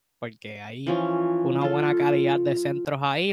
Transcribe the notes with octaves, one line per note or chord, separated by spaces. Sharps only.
E3 F3 C#4
F4 A4